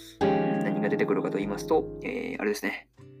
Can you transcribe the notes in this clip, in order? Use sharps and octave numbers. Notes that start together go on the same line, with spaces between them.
D#3 F3 G#3 C#4 G4 G#4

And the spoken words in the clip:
うん、何が出てくるかと言いますと、えー、あれですね。